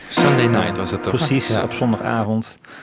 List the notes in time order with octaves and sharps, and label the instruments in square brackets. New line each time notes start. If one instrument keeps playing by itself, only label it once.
[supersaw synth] F3 A#3 B3 D#4 F4